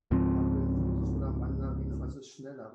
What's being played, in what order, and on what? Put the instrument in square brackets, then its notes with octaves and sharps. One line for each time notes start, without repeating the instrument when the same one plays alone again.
[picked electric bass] C#2 G#2 F3 C4